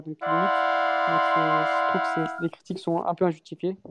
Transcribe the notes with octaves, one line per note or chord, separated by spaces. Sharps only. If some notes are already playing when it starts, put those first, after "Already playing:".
E4 D5 F5 F#5 C6